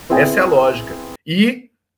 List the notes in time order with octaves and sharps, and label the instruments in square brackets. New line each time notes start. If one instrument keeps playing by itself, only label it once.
[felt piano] B3 C4 E4 G#4 G5 G#5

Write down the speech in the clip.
essa é a lógica. E